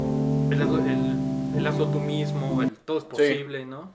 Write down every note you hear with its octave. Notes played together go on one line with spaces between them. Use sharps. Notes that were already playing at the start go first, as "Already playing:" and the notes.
Already playing: D2 D3 A3 C4 G4
D2 C3 G3 E4
D3 G3 E4 G4
C3 G3 C4 E4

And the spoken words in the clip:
el, hazlo- el, el hazlo tú mismo, el todo es posible, ¿no?